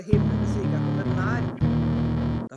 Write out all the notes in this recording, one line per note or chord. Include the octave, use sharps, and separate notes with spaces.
D2 A2 D3 G#3
A2 D3
G#1 B2
D2 A#2 D#3 A#3